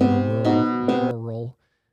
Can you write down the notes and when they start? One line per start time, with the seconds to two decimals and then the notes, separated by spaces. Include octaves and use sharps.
0.01 C3 B3
0.45 B2 D#4 F#4
0.88 C3 B3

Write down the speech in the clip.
in rural rural